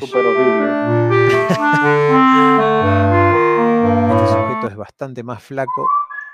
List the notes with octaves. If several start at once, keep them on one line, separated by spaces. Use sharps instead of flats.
G4
A3
D4
A#2
G4
A3
D4
D3
C4
D3
A3
G2
F4
D#3
A#3
G2
A2
A3